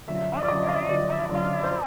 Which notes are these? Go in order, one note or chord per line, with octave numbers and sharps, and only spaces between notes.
F#2 D3 F3 E5
D5
F#2 D3 F3 D#5
D#5
F#2 D3 F3 D5
F#2 D3 F3
C5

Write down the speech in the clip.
اور کہیں فرمایا،